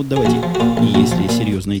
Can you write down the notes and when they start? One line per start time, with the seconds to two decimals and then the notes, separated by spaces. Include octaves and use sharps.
0.16 G#4
0.25 A#1 F#4
0.43 F3
0.55 F#4
0.60 A#2 F4
0.77 A#1
0.95 A#1 F#4
1.12 F3
1.29 A#2